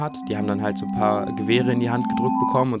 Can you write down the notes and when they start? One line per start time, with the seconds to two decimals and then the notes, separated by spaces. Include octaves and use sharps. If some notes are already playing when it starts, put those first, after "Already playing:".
Already playing: F#5
0.09 C4
0.23 G3
0.37 G3
0.53 G3
0.67 G3 G5
0.82 G3
0.95 F#4 F#5
1.10 G3
1.25 C4
1.39 C4
1.54 A3
1.69 C4
1.83 A3 A5
1.93 A5
1.98 A3 G5
2.12 C4
2.22 A5
2.27 C4
2.35 B5
2.42 B3 A5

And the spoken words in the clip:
hat, die haben dann halt so ein paar Gewehre in die Hand gedrückt bekommen und